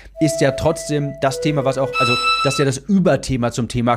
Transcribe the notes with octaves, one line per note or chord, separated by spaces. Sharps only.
E5
B4
E6